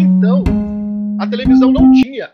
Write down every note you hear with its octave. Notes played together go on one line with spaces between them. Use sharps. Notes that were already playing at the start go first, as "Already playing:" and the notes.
Already playing: F#3
G#3
C4
C4